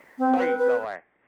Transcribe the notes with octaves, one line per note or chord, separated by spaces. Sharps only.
C4
B4
B4